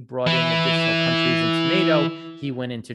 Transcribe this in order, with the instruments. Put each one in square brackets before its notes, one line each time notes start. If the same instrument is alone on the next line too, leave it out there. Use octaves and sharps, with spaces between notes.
[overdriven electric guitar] E3 E4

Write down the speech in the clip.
brought in additional countries into NATO, he went into